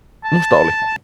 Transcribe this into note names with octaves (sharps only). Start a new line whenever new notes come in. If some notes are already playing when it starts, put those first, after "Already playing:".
A5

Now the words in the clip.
Musta oli.